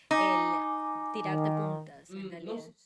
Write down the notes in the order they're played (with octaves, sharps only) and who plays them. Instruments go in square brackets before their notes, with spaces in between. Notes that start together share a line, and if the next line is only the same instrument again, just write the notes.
[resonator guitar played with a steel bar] D#4 [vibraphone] G#5 D6
[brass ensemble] D#3